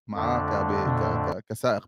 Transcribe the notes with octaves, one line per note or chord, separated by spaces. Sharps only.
F2 D3 A3 D4